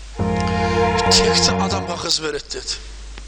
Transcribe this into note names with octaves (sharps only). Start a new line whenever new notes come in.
F2 G#2 F4 A#4 F5 G#5
F#2
F2
F#2
F#2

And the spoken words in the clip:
Текті адамға қыз береді деді.